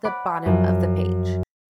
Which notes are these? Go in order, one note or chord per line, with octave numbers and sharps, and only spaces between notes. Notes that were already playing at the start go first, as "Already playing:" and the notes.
D5 F#5 B5
F#2 F3